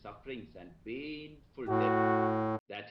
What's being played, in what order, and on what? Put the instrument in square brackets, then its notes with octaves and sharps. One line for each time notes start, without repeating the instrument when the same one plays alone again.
[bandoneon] A2 [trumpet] F#4